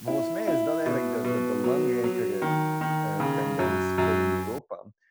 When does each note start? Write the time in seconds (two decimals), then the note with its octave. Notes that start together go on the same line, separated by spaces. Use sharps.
0.08 E4
0.48 E4
0.86 B2
1.24 B2
1.64 F#3
2.04 F#3
2.42 D#3
2.81 D#3
3.20 C#3
3.59 F#2
3.98 F#2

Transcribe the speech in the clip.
Volgens mij is dat eigenlijk de, de belangrijkere uh, tendens binnen Europa.